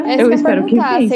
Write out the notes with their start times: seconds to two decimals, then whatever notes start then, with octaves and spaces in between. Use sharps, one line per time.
0.05 D4
0.18 E4
0.32 D4
0.46 C4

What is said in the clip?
É isso eu que eu espero que perguntar. vença.